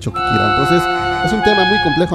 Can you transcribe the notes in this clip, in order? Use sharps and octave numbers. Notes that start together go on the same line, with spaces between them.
F3 F#5 E6
G#5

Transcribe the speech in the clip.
Choquiquirao. Entonces, es un tema muy complejo,